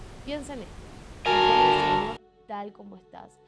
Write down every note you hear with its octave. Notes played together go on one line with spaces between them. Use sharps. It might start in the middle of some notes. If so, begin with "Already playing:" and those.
D3 F#4 A#4 G#5 A5